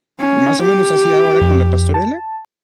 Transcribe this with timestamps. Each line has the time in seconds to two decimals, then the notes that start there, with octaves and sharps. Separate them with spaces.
0.20 C#4
0.63 G4
1.41 F2
1.94 A5